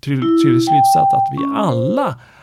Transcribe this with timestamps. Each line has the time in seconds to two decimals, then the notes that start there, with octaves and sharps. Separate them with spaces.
0.22 E4
0.67 G5
1.38 C#4
1.69 C5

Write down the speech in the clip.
tydlig slutsats att vi alla